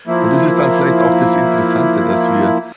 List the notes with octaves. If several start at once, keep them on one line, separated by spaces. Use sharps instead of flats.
F3 A#3 E4